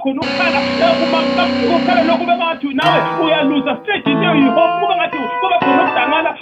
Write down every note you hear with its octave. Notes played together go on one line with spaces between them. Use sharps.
B3 C#4
D#3 E3
E3 A3
F4
B4
D4 F#4 A4 B4 C5
D#4 A5 D6